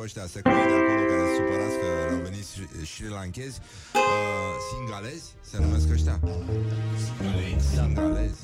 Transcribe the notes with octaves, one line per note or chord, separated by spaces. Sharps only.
C4 E4 G4
G#4 C5
D#2
F2
A2
G2
F#2
C#2
D2
D#4
G#1